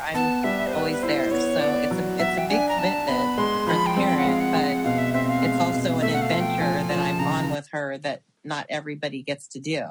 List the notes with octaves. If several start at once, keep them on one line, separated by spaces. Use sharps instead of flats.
B3 A5
G3 E5
C5
B3 B4
B4
E4 C5
B3 C#5
B3 D5
F#3
F#3 E5
G5
D4 G#5
A#5
D4 A5
B3 B5
G#3 C6
F3 B5
G5
C4
G5
F#5
G#3 F5
F#5
G#3
B2 F5
E5
C4 E5
F5
G#3
B2
A3 E5
F#5
F5
F3
G5
F3 G#5
F3 A5
C#3 A#5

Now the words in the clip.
I'm always there. So it's a it's a big commitment for the parent, but it's also an adventure that I'm on with her that not everybody gets to do.